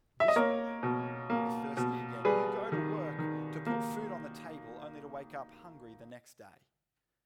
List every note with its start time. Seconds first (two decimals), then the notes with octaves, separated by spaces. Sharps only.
0.20 E5
0.28 D#5
0.36 A#3 A#4 C#5
0.83 B2
1.30 A#3
1.77 B2
2.25 G3 G#4 B4
2.72 D#3
3.19 D#3
3.67 A#3